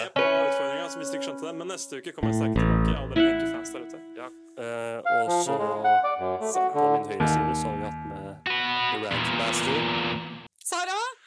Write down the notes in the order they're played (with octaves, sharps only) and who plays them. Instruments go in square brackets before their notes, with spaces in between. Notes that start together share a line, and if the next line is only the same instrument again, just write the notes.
[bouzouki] C#4 B4
[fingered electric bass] A2
A1
[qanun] E4 E5 F#5
[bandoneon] F5
F3
C#3
G#3
F#5
D5
F#2
A3
F#4
D3
[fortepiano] D#2 [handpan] D#3
[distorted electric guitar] F#4 B4
E2 A#2